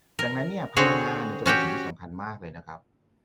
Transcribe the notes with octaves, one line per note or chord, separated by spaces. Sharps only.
A#4
D3 C4 F#4 G#4 C#5
C#4 F#4 G4 G5